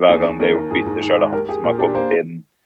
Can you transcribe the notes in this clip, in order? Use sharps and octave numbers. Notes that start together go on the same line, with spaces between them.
D#2 G#4
D#2
D#2 A#4
D#2
G#2 G#4
G#2
D#3 G#4
G#3
G4 A#4
G4 G#4
A#2 A#4
D4 G4
A#3 C5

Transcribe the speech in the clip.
Hver gang de har gjort bytter, så er det han som har kommet inn